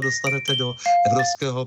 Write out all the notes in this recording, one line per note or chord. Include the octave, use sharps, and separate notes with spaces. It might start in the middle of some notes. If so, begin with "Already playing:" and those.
A#6
D7
G7
F5
A6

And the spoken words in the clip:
dostanete do Evropského